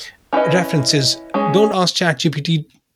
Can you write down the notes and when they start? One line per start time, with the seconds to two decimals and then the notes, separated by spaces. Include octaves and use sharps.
0.33 C#4 E4 B4 D#5
1.34 G#3 C#4 G#4